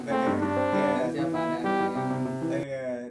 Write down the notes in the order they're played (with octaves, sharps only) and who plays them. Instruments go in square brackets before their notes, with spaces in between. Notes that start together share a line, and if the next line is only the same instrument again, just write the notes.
[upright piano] A3 [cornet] C4
[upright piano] G2
[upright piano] G2 [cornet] D4
[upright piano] C4
G3
B3
E3
E3
[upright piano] E3 [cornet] E4
[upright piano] E3
[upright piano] G3 [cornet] G4
[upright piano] G3
[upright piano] C3 [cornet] G4
[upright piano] C3
C3
E3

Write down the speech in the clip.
kan feedbacknya. Iya. dari siapa ada ada yang ini Eh,